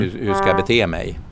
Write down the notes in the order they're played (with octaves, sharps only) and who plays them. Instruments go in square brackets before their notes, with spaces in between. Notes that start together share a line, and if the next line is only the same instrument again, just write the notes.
[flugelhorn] G3